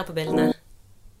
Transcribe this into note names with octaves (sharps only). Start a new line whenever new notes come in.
F#3 B3 D#4 F#4 A#4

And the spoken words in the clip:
jeg på bildene.